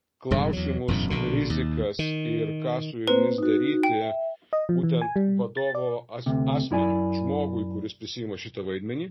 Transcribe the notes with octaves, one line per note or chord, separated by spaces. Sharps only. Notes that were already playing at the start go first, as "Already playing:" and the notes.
E1 G2 C#3
E2 F#3
E1 F#2 A2
A#1 B2 D3
D#2
D#3
A#3 C4 B4 C5
D#4 F#4
G5
E5
D#5
F3
E3
G#5
G3
A6
D5
D2 C3
F#2 E4 D5 G#5